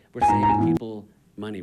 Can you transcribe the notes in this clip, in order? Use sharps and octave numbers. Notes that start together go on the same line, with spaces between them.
G#5
G#2 A#5
A#5
G#5
E3 B3 E4